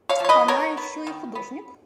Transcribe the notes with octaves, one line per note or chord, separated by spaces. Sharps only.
C#5 F5
F3 C#5
B4 D#5
B3 A#4 C#5
B3
D#3
B3